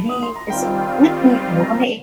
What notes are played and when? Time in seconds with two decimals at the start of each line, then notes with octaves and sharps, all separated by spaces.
0.09 D#6
0.23 C6
0.36 A#5
0.50 D#3 G3 C4 F4 G5
1.60 A#5